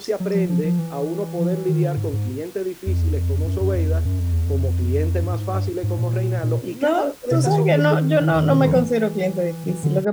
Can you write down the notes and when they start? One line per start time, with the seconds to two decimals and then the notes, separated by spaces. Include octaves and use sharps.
0.20 F#3
0.34 F3
0.49 F3
0.64 F3
0.79 E3
1.38 F3
1.53 E3
1.68 D#3
1.83 D3
1.97 G#2
2.13 G#2
2.86 F2
3.01 E2
3.16 F2
3.45 F#2
3.60 F#2
3.75 F2
3.90 E2
4.05 F#2
4.19 F2
4.32 E2
4.45 F2
5.23 G2
5.33 A2
5.39 G#2
5.53 G2
5.83 G#2
5.98 A#2
6.43 A#2
7.31 C3
7.46 D#3
8.21 D#3
8.35 D#3
8.72 F3
8.79 E3
9.68 E3
9.83 D3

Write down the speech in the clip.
se aprende a uno poder lidiar con clientes difíciles como Sobeida como cliente más fáciles como Reinaldo. Y no, tú sabes que no, yo no, no, me considero cliente difícil. Lo que